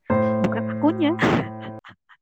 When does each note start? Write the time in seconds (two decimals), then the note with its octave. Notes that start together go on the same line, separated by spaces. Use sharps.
0.10 A2 C5